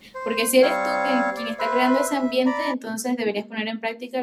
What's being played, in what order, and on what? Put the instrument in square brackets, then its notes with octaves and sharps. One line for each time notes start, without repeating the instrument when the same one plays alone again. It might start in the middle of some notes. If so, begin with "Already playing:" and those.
[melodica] C5
G3 C4 C#5 F5
D5
B4 C5 E5
E5
D5 A#5 B5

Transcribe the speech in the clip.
Porque si eres tú quien, quien está creando ese ambiente, entonces deberías poner en práctica